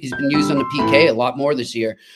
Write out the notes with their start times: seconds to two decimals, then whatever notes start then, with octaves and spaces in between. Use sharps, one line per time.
0.12 G6
0.34 D3 G3 E6
0.57 C6
0.78 A2 E3 A3 B5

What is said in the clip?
He's been used on the PK a lot more this year.